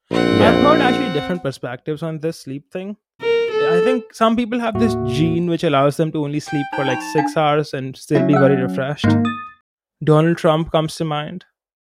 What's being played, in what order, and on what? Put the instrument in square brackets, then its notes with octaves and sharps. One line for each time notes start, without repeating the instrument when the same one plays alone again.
[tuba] A#1 [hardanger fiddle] C4 F#5
[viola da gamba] A#4
A4
[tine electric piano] D#2 A2 A#3 F#4 E5
[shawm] G5
[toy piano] D#4 C5 A#5 [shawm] G5
[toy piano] D#4 B5 C#6
[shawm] A5
[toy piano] D4 F5 G#5
[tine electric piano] F#3 C#4 [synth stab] E4
[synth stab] E5 F#5
[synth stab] G#2 D#3 [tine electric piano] A#3
[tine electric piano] D#6 [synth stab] A6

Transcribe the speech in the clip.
Yeah. I've heard actually different perspectives on this sleep thing. I think some people have this gene which allows them to only sleep for like six hours and still be very refreshed. Donald Trump comes to mind.